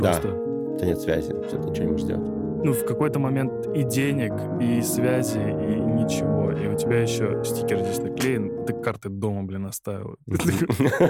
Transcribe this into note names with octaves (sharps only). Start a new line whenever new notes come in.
G#4
A#3
C#3
D#4
G#4
A#3
G#3
D#2
F1
C#3
G#3
D#2
A#4
G#3
A#2
F4
A#4
G#3
G#1
G#2
G#1
F3
G#1
G#2
C#4
D#2
F1
D#3
C#4
D#2
G#4
A#3
A#2
C#4
G#4
A#3
F4
C#3
F2
A#3
F4